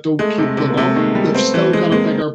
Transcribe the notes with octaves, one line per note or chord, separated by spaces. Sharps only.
G#3 A3
C3
A3
C3
C3 A#3
A3
D#3 G#3 A#3
G3
A3 B3 C4
E3
G#3
G#3 A#3 C4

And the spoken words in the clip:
don't keep them Well- up, they've still got a bigger